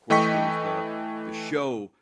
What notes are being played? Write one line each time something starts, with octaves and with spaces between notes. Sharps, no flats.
E3 A3 D#5 G5 C#6 B6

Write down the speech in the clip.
course, there was the, the show,